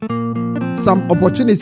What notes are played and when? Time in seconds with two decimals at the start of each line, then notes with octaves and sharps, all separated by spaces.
0.02 A3
0.09 A#2 A#3
0.35 F3 A#3
0.56 D4
0.61 F3 C4
0.78 A#3
0.87 A#2
0.95 C4
1.12 G2 D4